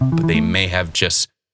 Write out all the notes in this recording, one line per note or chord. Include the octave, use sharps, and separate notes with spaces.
C3
E3
E3
A3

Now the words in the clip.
But they may have just